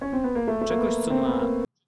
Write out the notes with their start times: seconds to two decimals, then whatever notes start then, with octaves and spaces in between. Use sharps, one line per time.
0.01 C#4
0.13 C4
0.24 B3
0.35 A#3
0.47 A3
0.61 A3
0.70 A#3
0.78 B3
1.10 C4
1.25 B3
1.41 A#3